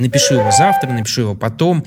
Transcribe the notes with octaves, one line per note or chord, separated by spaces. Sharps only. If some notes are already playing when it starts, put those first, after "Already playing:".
C#5
B4
C5
A5
G5